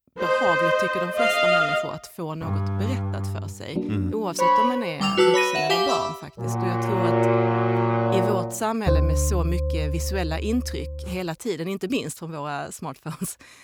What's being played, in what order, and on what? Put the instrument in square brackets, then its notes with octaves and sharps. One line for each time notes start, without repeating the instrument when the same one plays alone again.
[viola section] C5 D#5
D#5 F5
[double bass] G2
[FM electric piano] F#3 A#3 D4
[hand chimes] C5 [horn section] C#5 B5
[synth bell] G3 G5 D6 E6 F7
F#4 B4 A5 E6 F#6
C#5 B5 A#6 D#7
E5 F#5 E7
G4 F5 G#5 D6 B6 G7
E5 B5 D6 E6
[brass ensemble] A#2 F#3
[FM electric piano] D2 D3 C5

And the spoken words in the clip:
behagligt, tycker de flesta människor, att få något berättat för sig. Mm. Oavsett om man är vuxen eller barn faktiskt. Och jag tror att i vårt samhälle med så mycket visuella intryck hela tiden, inte minst från våra smartphones,